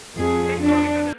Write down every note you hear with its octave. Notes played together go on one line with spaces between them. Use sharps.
F2 G#4
D4